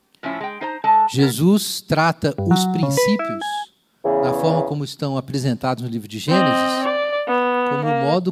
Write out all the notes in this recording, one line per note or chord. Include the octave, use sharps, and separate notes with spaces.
A2 F3 C#4 E4
G#3 G5
D#4 C5 A#5
G#3 A4 A5
B3 A#4
G2
F#3
C#3
B4
E4
G#5
E2 C#3
C4 D#5
D5
B3
A#3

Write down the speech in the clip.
Jesus trata os princípios, na forma como estão apresentados no livro de Gênesis, como o modo